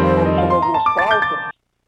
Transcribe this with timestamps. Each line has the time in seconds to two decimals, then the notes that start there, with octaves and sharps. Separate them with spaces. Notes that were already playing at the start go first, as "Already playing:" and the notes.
Already playing: F2 D#3 G3 C4
0.25 D#5
0.37 F5
0.50 C6
0.62 A#5
0.74 A5
0.86 D6
0.99 A6
1.11 G6
1.22 A6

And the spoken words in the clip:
sobre algumas pautas.